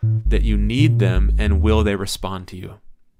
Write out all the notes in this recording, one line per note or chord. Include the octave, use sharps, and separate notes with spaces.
A2
G1
A#2
G#1
D#2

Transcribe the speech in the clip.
that you need them and will they respond to you?